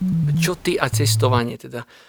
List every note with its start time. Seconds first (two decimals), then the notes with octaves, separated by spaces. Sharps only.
0.01 F#3
0.12 E3
0.23 D3
0.34 E3
0.93 A2